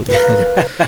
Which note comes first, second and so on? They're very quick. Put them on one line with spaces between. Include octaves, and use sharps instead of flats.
B4 A#4 F5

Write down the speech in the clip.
o- no sé.